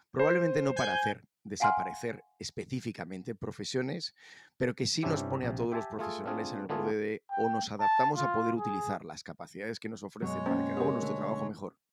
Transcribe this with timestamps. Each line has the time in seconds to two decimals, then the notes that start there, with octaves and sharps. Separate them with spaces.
0.19 C5
0.76 G#5 G6
1.60 F5 F#5 G#5 A#5 C6 F6
5.03 G2 C3 C#4 D4 E4 G4
5.43 A#1 C3
5.72 G4 E5 G#5 A5
5.99 A3 F4 G#4 A4
6.26 A3 C4 D4 F4 G#4
6.69 D3 A3 B3 D4 F4 G#4
7.31 G5
7.80 A5
8.17 F4
8.59 G#4
10.22 F#2 B2 F#3 G#3 C#5
10.46 A#3 C#4 C5
10.77 G4 A#4
11.02 B1 D3 A3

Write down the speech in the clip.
probablemente no para hacer desaparecer específicamente profesiones, pero que sí nos pone a todos los profesionales en el borde de o nos adaptamos a poder utilizar las capacidades que nos ofrece para que hagamos nuestro trabajo mejor